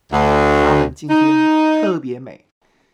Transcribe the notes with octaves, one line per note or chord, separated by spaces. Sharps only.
D2
D#4